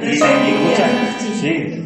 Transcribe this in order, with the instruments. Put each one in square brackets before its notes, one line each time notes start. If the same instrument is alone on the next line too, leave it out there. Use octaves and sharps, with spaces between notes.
[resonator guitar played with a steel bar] C#3 C5 [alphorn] G#3 [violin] B3 G5 [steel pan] D#5 F5